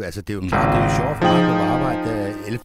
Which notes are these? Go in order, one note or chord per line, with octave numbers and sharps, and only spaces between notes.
G#1 C#2
F3 D#4 G#4 G5 F#7